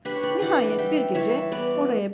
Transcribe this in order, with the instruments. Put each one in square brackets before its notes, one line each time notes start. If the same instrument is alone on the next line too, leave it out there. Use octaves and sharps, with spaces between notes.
[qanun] D4 G4 B4
C#5
B4 D5
E3 D5 F#5
G3 E5 G5
E3 C#5 E5
B3 B4 D5